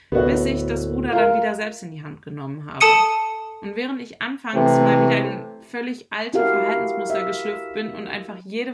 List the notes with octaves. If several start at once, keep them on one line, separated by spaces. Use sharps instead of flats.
D2 A2 B3 F#4
F4 A#4
A4 A5 D#6 C#7 D#7
C3 E3 A3
E4 F#4 G4 A4 A#4 F5
E5